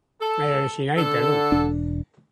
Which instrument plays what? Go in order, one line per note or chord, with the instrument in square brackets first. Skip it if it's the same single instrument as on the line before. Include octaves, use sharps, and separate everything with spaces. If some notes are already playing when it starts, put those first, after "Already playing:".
[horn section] A4
D3 A4
[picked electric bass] E1 D4